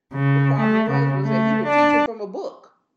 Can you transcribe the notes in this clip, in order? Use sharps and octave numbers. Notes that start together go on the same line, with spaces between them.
C#3
A3
C#3
A3
D4